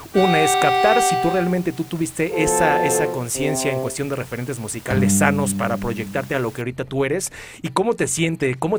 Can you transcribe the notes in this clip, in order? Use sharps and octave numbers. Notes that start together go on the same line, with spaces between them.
G4 F#5
B2 F3 A4
C3
G2 F#3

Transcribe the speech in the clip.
Una es captar si tú realmente tú tuviste esa, esa conciencia en cuestión de referentes musicales sanos para proyectarte a lo que ahorita tú eres y cómo te siente, cómo